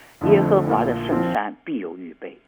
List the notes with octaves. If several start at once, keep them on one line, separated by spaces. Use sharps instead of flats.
F2 D3 F3 A3 E4
A#1 A#2 F3 A#3 E4
F3 C4 F4